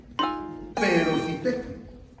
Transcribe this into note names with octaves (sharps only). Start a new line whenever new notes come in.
D#4 F4 G#5 C6 E6
A#3 G5 G#5 C#6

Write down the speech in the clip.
Pero si pecan,